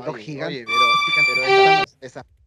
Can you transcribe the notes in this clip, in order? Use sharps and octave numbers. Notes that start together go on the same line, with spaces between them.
D6
D7
G4